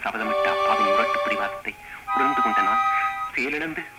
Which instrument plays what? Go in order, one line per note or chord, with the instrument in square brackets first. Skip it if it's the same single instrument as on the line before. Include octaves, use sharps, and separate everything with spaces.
[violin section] G4 D5 C#6 D6
[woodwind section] G5 B5 D#6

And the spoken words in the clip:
சபதமிட்ட அப்பாவின் முரட்டு பிடிவாதத்தை உணர்ந்து கொண்ட நான் செயலிழந்து